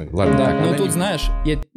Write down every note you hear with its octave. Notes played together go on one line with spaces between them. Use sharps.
C#3 G#3
D#1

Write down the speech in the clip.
Ладно, Да, так, ну тут, знаешь, я...